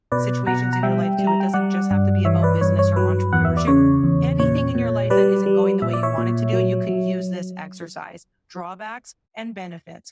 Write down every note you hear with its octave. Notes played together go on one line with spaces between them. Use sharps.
B2 B4 D5
B2 F#5 A#5
A#5
G3 E5 G5
G3
A#5
G5
G3 D5 F#5
G2
E3 C#5 E5
B4 D5
G2 C#5
C#5
F#3 B4
E2 F#5
E5
D5
C#3 C#5
E2
A#2 C#5
A#2
G3 B4 D5
G3
A#2 E5
D5
C#5 E5
A#2
F#3
F#3